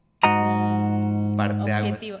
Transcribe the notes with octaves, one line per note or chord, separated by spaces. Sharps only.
G#2 F#4 D#5 A#5